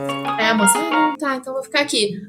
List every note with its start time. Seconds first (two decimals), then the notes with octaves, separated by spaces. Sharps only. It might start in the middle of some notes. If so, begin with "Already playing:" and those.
Already playing: C#3
0.09 C#5
0.25 G#5 D#6
0.42 D#4
0.58 A#4 F5
0.75 G#4
0.91 C#5 F5 A#5